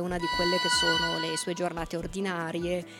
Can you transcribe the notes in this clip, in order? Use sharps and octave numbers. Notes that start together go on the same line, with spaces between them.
B5 F#6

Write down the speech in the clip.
una di quelle che sono le sue giornate ordinarie